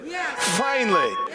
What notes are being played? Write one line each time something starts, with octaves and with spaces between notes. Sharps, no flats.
B4 G#5 B5
C#6